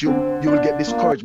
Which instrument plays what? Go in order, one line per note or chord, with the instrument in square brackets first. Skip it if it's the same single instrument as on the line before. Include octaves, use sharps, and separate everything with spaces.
[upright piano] D3 [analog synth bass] C4
[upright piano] D4
[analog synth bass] A#3 [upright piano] F4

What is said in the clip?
you. You will get discouraged